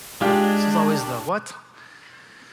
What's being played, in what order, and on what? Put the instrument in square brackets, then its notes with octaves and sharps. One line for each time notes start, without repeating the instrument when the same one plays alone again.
[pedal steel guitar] G#3 [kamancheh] D4 [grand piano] F4 G4 [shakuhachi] A5